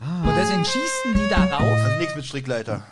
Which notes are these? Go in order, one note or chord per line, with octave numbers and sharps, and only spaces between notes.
A3 G#4
C5
G#3 C#5
F#3
A2 D#5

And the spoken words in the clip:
Und deswegen schießen die da rauf. Also nichts mit Strickleiter.